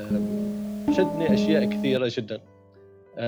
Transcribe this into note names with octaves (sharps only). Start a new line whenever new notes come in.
G#3
D4
G#3